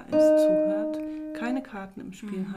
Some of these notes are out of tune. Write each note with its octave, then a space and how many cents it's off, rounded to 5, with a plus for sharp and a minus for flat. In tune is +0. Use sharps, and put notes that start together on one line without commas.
D#4 -15